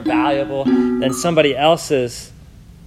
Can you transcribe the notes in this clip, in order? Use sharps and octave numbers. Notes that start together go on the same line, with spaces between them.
D#4 F#5 F#6
B3 C4 F#4
D6 D#6